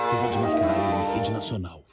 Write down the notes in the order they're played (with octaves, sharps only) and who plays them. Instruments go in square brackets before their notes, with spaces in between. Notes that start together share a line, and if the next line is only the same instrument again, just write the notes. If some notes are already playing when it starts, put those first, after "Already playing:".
Already playing: [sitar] A#2 [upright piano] G#4
[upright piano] F#5
G4 G5
D#4 D#5
E4 E5
[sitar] G2
[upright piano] A4 A5
A#4 A#5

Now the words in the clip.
Eu vou desmascarar ele em rede nacional.